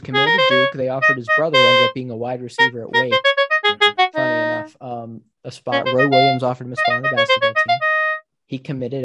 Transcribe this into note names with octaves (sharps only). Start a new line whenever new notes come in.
G#4
A#4
C5
C#5
D#5
D#5
C5
A#4
A#4
C5
C#5
C#5
D#5
G#4
G#4
F#4
D#4
C#4
C5
D#5
F5
D#5
F5
D#5
D#5
C#5
C5
C#5
D#5
F5
D#5